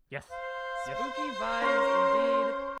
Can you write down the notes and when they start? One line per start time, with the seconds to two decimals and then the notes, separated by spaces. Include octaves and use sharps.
0.30 C5 F5
1.62 C#4 A#4 C#5 F5 C6